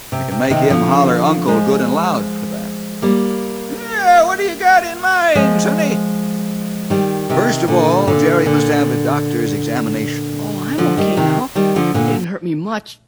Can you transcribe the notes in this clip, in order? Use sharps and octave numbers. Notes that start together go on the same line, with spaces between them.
C3
C3
C3 D#3
D3 F3
F3 G#3
G3 A#3
F3 G#3
D#3 G3
C3 D#3
A#2 D3
A#2 D3
A#2 D3
D3 F3
D#3 G3
C3 D#3
D#3 G3
D3 F3
A#2 D3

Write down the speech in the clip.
We can make him holler uncle good and loud for that. Yeah, what do you got in mind, Sonny? First of all, Jerry must have a doctor's examination. Oh, I'm okay now. He didn't hurt me much.